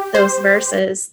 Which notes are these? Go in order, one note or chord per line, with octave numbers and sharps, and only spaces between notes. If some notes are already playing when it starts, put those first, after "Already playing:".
Already playing: G4
C5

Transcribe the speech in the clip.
those verses